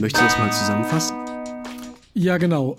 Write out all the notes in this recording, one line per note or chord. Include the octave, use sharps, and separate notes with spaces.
B3 D#4